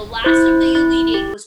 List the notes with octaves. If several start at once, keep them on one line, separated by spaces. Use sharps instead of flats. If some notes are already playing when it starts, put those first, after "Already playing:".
E4 C5
E4
G4